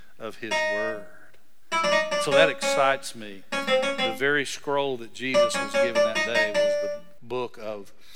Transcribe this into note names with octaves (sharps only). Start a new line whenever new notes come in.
D#4
E4
D4
D#4
D4
C#4
C#4
C#4
C4
C#4
C4
D4
C#4
C#4
D4
D#4
D#4
D4